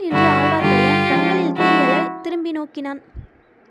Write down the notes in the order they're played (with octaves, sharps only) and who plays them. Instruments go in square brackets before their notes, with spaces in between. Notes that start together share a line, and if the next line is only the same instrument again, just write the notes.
[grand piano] G2 D3 G3 [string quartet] E4 F#4
[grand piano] G2 D3 G3 [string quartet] F4 G4
[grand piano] F3 G#3 C#4
[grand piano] F3 G#3 C#4 [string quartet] E4 F#4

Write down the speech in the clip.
என்று ஆழ்வார்க்கடியான் கண்களில் தீயல திரும்பி நோக்கினான்.